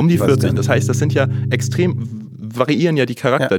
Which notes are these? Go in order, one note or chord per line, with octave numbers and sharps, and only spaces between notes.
G#2 C3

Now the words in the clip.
um die Ich weiß gar 40. nicht. Das heißt, das sind ja extrem, variieren ja die Charakter Ja.